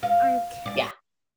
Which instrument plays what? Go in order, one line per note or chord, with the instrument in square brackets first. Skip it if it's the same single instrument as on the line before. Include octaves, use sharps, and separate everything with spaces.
[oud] F5
D5